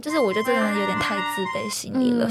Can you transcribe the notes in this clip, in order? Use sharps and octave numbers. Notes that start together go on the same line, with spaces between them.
C6
C6
C4
C6
D4
A#5
C6
A#5
A#5
C6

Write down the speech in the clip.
就是我觉得真的有点太自卑心理了。